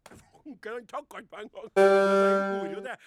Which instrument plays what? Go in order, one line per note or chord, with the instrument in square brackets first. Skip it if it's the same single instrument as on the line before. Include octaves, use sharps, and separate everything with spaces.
[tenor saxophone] G3